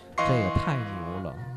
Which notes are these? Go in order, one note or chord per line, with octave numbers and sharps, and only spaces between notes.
E3 D#5 F5 C6 C#6 C7